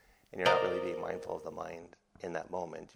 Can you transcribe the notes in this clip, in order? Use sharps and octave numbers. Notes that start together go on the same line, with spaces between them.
A#4 C5 D5 D#5 F5 A#5